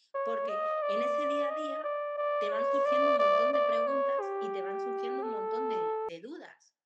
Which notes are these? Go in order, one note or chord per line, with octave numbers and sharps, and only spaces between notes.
C#5
D#5
D5
D#5
D5
D5
C#5
D5
D5
D5
C#5
G4
A4